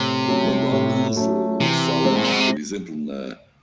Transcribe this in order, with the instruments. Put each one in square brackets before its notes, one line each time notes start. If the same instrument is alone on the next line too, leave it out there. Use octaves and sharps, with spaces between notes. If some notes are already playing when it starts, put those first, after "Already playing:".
Already playing: [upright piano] A2 [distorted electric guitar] C3
[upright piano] F#3 A3 C#4
A2
F#3 A3 C#4
[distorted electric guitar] C3 [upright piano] E3
[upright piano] G#3 C4
[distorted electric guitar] A2
A#2
B2
C3